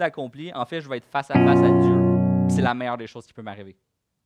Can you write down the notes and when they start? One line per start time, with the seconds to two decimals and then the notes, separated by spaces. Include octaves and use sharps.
1.35 F#2 B2 C#4 F4